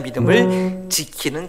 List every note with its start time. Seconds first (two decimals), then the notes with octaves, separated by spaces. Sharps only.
0.19 A#2
0.25 F3
0.30 F#3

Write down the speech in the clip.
믿음을 지키는